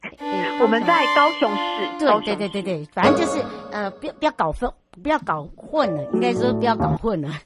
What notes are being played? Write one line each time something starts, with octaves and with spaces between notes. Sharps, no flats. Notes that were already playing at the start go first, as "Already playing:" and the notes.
D4 B4
D5 C6
D4 F4
G#2 A#3 C#4 C#5 F#5
D5
F#3
A2
D#2